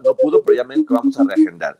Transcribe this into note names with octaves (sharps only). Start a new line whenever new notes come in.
C5
C5
A4
G#4
D#4
C4
C#4
C#4
D#4